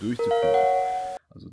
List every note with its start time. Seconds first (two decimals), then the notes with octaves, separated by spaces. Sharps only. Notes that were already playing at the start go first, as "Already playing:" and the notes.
0.19 A#4
0.31 F5
0.42 C#5
0.54 F#5